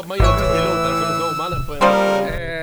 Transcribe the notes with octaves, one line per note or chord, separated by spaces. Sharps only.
G#1 A2 E3 C#5 E6
F3 G3 A#3 C4 A#4